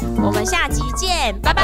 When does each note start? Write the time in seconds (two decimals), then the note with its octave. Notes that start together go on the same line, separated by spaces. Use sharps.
0.02 A#2
0.18 G#2
0.34 F#4
0.48 G6
0.68 D3
0.81 C#6
0.94 C#6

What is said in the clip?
我们下集见，拜拜。